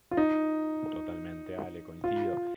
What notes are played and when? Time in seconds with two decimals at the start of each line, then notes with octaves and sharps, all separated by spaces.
0.11 F4
0.17 D#4
2.04 F4